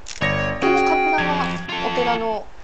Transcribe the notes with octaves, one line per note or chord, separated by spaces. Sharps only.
G1 C#5 D5 A#6
C#4 F#4 G#4 G5
F2 G#6
F4 A4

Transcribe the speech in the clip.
このかぶらはお寺の